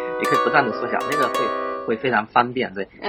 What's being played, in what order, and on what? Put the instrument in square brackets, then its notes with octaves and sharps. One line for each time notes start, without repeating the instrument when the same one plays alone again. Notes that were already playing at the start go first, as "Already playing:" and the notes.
Already playing: [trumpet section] D#4 F#4 B4
[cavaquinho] D5
C#5
[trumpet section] C4 E4 G4 B4 D#5
[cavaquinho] C#5
D5
C#5
C#5